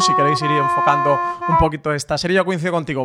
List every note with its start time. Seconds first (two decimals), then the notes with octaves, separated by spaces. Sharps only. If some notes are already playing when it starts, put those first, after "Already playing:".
Already playing: F#4
0.41 F4
1.41 F4
1.51 E4